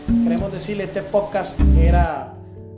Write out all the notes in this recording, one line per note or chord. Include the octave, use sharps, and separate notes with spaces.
A#3
D#3
C2 D3